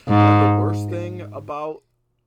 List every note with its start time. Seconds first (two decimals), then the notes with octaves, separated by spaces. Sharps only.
0.09 G#2